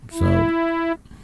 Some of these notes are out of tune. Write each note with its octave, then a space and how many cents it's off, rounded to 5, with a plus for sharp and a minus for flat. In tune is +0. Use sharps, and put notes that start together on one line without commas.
E4 +10